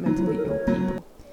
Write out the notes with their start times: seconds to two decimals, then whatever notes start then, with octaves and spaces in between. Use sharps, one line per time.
0.06 F#3 D#4
0.17 E4
0.27 A4
0.37 A#4
0.48 C#5
0.67 F#3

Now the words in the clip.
mentally ill people.